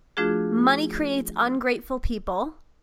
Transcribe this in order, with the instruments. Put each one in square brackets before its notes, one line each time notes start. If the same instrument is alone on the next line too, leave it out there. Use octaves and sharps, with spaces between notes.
[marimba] F3 A3 D4 F4 F#4 G#4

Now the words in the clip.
Money creates ungrateful people.